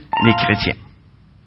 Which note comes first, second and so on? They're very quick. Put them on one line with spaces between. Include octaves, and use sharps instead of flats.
A5 A#5 C6 F6 F5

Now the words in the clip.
les chrétiens.